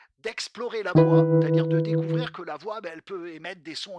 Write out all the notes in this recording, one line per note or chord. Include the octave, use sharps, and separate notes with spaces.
D#3 E4 B4